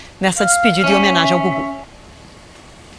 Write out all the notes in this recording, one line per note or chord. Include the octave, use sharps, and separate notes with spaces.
F5
C#4 E5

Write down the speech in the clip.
nessa despedida e homenagem ao Gugu.